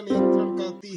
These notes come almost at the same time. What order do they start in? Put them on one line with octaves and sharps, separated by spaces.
C4 G3 F4